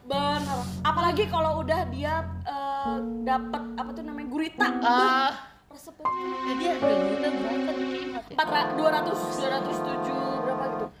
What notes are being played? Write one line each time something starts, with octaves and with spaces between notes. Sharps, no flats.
F1 F#3
G#1 A#3 A4
B3 C4 E4 G4 F#5
C4 F#4 C6
C#4 C#5 D5
D#3 F3 A3 B3 F4